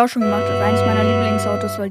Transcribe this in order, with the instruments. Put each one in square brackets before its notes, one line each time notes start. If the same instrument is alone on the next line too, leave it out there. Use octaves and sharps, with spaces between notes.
[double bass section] G2 [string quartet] G3 B3 F#4 [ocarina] B4 [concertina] E5